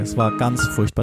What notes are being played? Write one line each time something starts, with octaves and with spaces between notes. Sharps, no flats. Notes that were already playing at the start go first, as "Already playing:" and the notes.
Already playing: D#3 G#3 D#4
D#6
F6